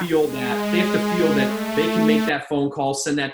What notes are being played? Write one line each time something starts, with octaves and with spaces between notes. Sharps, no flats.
G#3
A3
A3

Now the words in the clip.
feel that they have to feel that they can make that phone call, send that